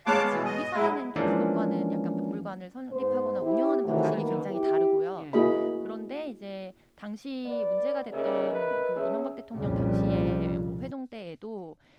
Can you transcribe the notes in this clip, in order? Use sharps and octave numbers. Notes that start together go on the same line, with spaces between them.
G#3 B3 C#5 F5 A5 D6
B2 E3
D#5
F#3 G#3 E4
E3 F3 G#3 A#3 C#4 D4
G#2 B3 C5
E4 G4
C3 D#3 E3 F#3 A3
D#3 A#3 B3
E4 G4
A#3 E4 F#4 G#4 D#5 B5
B3 D5
C#3 A#4 D#5 E5
B4
C#4 G#4 E5
C2 F2 A#2 C#3 G3